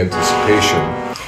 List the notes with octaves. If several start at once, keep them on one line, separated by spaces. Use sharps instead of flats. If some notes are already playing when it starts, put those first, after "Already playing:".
B2 G3 A#3 F#4 G#4
F#4 G#4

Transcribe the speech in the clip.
anticipation.